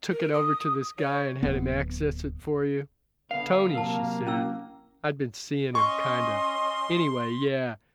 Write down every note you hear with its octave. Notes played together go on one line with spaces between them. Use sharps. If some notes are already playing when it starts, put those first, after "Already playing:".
A#4
D#6
C#5
D1 B3
D3 B3 F5
C3 F#3 A#3 A#4 A5
C#4 E4 E6
C#4 D#5 C6 C#6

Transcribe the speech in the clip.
took it over to this guy and had him access it for you. Tony, she said. I'd been seeing him, kinda. Anyway, yeah,